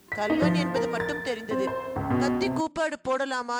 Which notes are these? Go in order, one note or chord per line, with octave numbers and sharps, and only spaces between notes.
B6
D#4
F3
A#4
A6
C4
C5
C#2
B2
C3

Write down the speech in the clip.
கல்வன் என்பது மட்டும் தெரிந்தது. கத்தி கூப்பாடு போடலாமா?